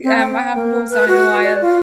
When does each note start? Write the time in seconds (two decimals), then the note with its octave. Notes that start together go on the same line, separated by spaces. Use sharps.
0.04 C4
0.20 G5
0.54 A#3
0.90 B4
1.08 F#4
1.43 D5
1.61 F4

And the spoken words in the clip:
Um, I haven't posted on it in a while.